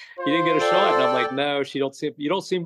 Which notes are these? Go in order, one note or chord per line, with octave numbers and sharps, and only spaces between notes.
F4 C5
A4 D5 G5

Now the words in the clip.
"You didn't get a shot?" And I'm like, "No." She don't seem you don't seem